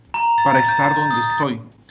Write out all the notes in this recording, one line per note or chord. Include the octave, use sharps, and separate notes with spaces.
A#5
A6
A6
G6
G6
D#6
A6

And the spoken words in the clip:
para estar donde estoy.